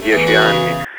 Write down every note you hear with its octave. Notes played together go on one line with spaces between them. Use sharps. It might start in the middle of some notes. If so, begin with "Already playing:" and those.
Already playing: A3
E2
F#4
C#3